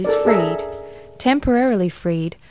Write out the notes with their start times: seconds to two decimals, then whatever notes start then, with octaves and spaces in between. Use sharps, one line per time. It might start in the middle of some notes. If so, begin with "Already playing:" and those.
0.05 A4 A#4 D5
0.25 G#4 A4 E5 A#5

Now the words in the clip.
is freed, temporarily freed